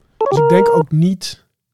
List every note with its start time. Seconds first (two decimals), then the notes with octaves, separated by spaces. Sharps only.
0.21 A4
0.26 C#5
0.32 G4
0.37 A#4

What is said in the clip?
dus ik denk ook niet.